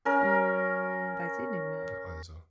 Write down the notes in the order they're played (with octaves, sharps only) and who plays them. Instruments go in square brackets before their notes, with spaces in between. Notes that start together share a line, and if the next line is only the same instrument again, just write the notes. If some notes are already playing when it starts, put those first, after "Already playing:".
[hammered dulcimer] C#4 A#4